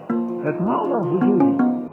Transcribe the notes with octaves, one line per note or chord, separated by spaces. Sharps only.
F3 A#3
F3
D#4
A#3
F3
F3
A#3 B3
F3 C#4
B3 D#4